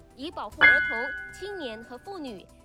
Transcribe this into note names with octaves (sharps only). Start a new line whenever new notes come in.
F#6 G#6 C7